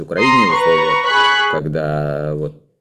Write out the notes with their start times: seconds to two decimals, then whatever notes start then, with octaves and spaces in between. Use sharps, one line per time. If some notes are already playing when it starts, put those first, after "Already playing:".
0.18 A#5 C6 D#6 C7
0.51 B4 A#5 C#6
1.05 G#4 B5 C#6 F#6 B6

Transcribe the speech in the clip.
Украине в условиях, когда вот